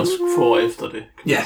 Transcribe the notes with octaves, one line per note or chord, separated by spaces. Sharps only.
F4
F#4
F4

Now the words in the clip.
også få år efter det, kan man Ja.